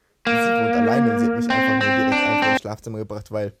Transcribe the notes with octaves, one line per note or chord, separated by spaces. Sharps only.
A#3
C4
C4
D4
C4